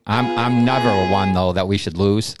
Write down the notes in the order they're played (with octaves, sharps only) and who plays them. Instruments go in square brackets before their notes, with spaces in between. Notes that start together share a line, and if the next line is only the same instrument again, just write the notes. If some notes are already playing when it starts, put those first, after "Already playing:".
[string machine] B3 F4 B4 F5 [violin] G#4
[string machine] B3 F4 B4 [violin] G#4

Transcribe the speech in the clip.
I'm I'm never one though that we should lose.